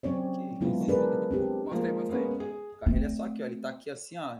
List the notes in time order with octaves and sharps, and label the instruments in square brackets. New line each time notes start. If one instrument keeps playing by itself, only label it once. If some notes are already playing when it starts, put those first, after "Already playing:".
[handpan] F#3 C4 C#4 C#5 D5
F#3 G#3 B3 D4 E4 F4
C#4 D4 G#4 A#4 B4 D5
C4 D4 G4
[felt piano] F3 G#3 A#3
G#3 A#3 B3 C#4
G#4
[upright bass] A3 C4